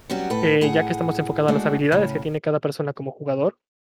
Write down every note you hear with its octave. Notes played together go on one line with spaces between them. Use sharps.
F#3 G3 B3 C#4 F#4 G4
A2 A4 B4
A2 G#4 F#5
G#3 A3 D4 F#4
A2 C#3